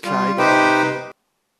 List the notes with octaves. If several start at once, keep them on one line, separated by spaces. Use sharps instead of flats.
G3 F4
C3 D#4 G4 B4 C5 G5